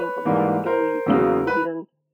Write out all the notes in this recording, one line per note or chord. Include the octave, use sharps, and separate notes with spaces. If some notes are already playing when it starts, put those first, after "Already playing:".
Already playing: B4 C#5
G#2 E3 G3 A#3
A#4 C5
E2 C#3 F#3 A#3
B4